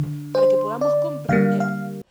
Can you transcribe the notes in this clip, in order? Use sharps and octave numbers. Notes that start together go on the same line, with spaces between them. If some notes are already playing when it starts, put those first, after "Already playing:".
Already playing: D3
C5
D5
D3 G3 A#3 F5
F5